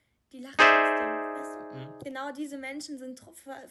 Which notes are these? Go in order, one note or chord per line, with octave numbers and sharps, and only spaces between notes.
D#4 G#4 C5 D5 E5